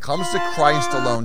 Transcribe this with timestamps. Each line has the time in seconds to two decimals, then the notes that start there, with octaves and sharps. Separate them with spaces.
0.12 C6
0.18 F4 B5
0.36 A5
0.54 F4 C6
0.72 D6
0.90 D4 F6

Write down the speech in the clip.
comes to Christ alone,